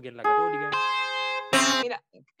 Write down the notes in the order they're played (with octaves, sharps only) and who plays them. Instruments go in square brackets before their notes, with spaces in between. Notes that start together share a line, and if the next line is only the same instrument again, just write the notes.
[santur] G#4
[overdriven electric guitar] C5
[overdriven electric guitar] C#3 [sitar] C4 [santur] E5